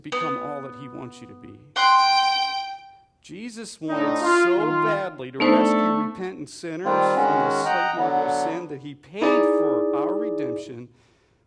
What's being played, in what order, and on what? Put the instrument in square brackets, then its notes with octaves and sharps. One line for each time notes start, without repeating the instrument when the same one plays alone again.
[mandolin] B3
[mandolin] F#5 C6 F#6 [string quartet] G5
[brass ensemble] A2 D4 D#4
F4
D#3 F4
[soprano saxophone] A3 [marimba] B3 D#4 C5 [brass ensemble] D4 A4
[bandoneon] D#3 G3 C4 F4
D#3 G#3 C#4 F#4
D#5 F#5 G5 A#5
D3 F#3 B3
[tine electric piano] D#4 E4 G#4 D5